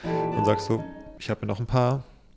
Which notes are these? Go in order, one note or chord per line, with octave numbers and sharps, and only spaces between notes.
A#2 E3 D#4 G4 A4
G2 G#4 B4 D5 A5
C#4 D#4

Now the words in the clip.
und sagst so, ich habe mir noch ein paar